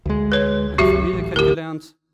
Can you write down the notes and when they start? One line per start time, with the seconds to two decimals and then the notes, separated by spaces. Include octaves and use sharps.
0.06 D2 G#3
0.32 B4 C#5
0.78 F#1 C#2 F#3 F#4 G4 E5
1.13 A1
1.36 D2 G4 A#4